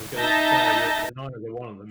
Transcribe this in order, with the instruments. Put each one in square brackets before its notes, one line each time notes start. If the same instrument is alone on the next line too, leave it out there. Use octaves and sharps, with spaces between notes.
[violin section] D#4 E5 A5 G6 A#6